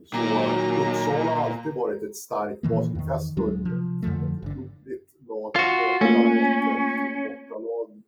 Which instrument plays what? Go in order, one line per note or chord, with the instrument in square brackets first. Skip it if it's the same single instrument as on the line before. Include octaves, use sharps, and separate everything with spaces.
[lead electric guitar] A#2 [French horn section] D#3 F#3 [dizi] A#5
[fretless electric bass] A#2 D#3 E3 A#3
E2 D#3
D1 F#3 G#3 D4
C3 F3
F2 D3 F3 A3
G1 D3
[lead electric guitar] F4 F#4
[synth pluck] A3 A#3 F4 [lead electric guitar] C#4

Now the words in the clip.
Så uh, Uppsala har alltid varit ett starkt basketfäste och ett, ett, ett roligt lag att möta. Ett, ett bortalag.